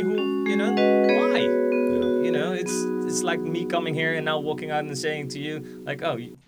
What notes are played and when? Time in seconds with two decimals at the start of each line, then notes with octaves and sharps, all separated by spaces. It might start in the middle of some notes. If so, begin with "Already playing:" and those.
Already playing: G#3 F#4
0.15 C#4 F#4
0.46 G#3 G#4
0.67 F#5
0.77 C#4 F#4 B4 D#5
1.04 B4
1.09 B3 G#4 C#5
1.40 F#4
1.72 B3
2.02 F#4
2.34 F#3 G#4
2.66 B3 D#4 F#4
2.98 F#3